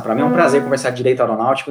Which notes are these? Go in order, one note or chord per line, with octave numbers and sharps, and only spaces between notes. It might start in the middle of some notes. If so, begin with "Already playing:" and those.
B3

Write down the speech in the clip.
Para mim é um prazer conversar de direito aeronáutico.